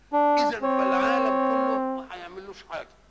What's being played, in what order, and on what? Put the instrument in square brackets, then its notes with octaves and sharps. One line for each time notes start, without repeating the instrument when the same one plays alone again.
[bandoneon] D4
[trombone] C4 [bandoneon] C#5